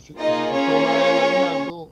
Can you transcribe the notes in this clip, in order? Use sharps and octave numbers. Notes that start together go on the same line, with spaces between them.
A#3 D#4 F4 G#4 D#5
C#4 C#5